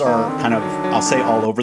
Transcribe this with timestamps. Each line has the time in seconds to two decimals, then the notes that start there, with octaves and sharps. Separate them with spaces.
0.06 D#3 A#3
0.17 D#3
0.28 D3 C4
0.39 D3
0.50 D#3 D4
0.62 F#3
0.73 F#3
0.84 F#3
0.95 F#3
1.06 A2
1.17 G2